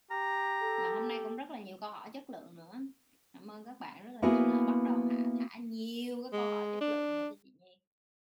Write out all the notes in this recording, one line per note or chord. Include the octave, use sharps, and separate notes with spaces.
G4 A#5
A4
A#3 B3 E4 F#4 G#4
G#3
D4